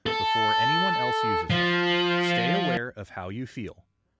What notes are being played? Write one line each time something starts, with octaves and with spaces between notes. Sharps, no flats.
A4
F3